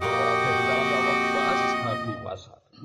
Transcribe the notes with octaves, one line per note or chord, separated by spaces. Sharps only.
F2 A#2 A#3 F#4 G4 D#5 G5 D6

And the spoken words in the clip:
lho ora Abdullah bin Salam apa? Wa as Ashabi. wa ashabi